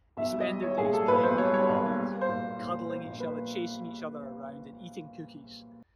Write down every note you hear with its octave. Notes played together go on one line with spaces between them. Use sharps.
B1 E5
G3
D#5
G3
G3 C#5
A#2 G#4
G3 A4
A#2 B4
B1 C5
G3 C#5
G3 C#5
B1
G3
G3
A#3
C5
A#2
A#3
A#2
A#3
A#3 C5
A#1
A#3 B4